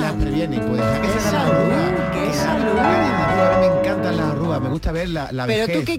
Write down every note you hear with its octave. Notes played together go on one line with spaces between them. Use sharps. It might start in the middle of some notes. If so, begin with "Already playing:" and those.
Already playing: G#3
G#2
G#2
A3
G#1 C#5 E5
G#1
E3
B3 C#5 E5
C#2
F#3
D4
D2
A3
F#5
G#1 E5 G#5
G#1
E5
F#3 F#5
C#5 E5
C#4 C#5
G#2
A3
B3
G#1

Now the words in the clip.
Las previenen, pues dejar que hagan las arrugas. que con la cara llena de arrugas. A mí me encantan las arrugas, me gusta ver la, la Pero vejez, tú qué